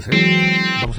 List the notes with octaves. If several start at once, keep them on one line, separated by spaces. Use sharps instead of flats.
E3 F#3 G#3 C4